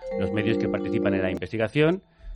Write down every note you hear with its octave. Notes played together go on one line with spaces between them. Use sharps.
C5
G3 A#4
D4 F4
G3
D4 F4
G3 D5